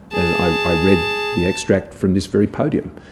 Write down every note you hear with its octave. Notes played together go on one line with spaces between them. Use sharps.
G#4 A5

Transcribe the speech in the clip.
As I, I read the extract from this very podium,